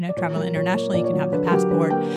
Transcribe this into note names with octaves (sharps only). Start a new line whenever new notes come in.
D5
A#2 C#5
F#3 A#4
A#2 C#5
A#3 C#5
A#2 D5
C#5
F#3
D3 B4
A#4
F#3 G4
D3 B4
A#3 G5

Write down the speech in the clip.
know traveling internationally you can have the passport.